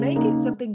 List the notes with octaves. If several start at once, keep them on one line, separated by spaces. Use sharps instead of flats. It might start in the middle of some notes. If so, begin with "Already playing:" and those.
Already playing: C#3
A#3 D#4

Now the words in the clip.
make it something